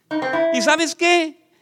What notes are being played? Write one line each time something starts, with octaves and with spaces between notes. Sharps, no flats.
D#4
C4
E4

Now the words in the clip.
¿Y sabes qué?